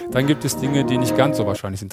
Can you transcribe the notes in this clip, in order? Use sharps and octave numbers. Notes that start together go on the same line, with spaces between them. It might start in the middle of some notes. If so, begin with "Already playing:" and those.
Already playing: F4
A#1 A#2 F3
D#2 D#3 D#4
A#3
A#3
F4
A#1 A#2 F3 D#4
C4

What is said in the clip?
Dann gibt es Dinge, die nicht ganz so wahrscheinlich sind.